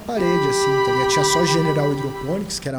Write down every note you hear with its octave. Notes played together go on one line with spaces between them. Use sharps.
G4 B5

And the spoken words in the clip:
parede, assim, tá ligado? Tinha só General Hydroponics, que era